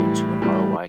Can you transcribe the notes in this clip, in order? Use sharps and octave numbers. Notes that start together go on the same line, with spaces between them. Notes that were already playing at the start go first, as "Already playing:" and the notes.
Already playing: A2 E3 G3
A2 E3 G3